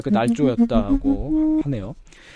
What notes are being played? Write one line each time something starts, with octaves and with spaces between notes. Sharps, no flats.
G#3
A#3
C4
A#3
A#3
C#4
C#4
D#4